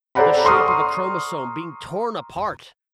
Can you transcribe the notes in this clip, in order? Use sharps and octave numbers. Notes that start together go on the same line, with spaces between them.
A4 C5 D5 F#5 A#5 B5
A#5 C6 C#6 D#6 F6